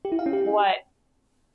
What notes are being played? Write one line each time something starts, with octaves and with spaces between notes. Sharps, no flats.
G4
E4
F5
C#4
G4